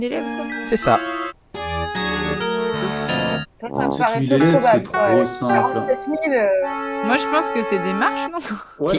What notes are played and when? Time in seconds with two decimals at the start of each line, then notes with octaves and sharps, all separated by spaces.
0.13 A#3 D4 G#5
0.50 G6 B6
0.82 E4 F4 C#5 F5 C#6 D#6 E6
1.55 E2 G#4 D5
1.95 D#2 F#3 D4 C#6 D#6 G#6 A#6
2.41 A3 A#4 F6
2.74 D2
3.09 F2 B2 A#3 D#5 A6 F7
3.69 C#2
4.40 E3
4.94 F#4
5.49 G4
6.62 C#4 A4